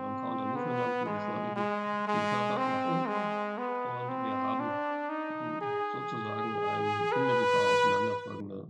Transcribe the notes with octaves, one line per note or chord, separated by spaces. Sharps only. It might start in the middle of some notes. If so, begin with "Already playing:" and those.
Already playing: C4
B3
G#3
G#3
G#3
C4
G#3
B3
C4
D4
D#4
G#4
B4